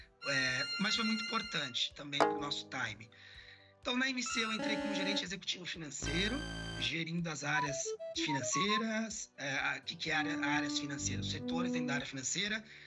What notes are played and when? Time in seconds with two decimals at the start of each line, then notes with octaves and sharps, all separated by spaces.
0.23 F6 C7
2.20 D#3 G#3
4.26 E6 F6
4.59 C#4 D4
6.03 A1 G6
7.55 B5
7.68 E5
7.85 A4
7.99 E5
8.17 E4
8.28 A#5
8.40 D#5
8.53 C#6
8.68 C6
10.12 D4
11.00 G1
11.40 B3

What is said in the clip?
É, mas foi muito importante também para o nosso time. Então na MC eu entrei como gerente executivo financeiro, gerindo as áreas financeiras, é, o que, que é área, áreas financeiras, os setores dentro da área financeira,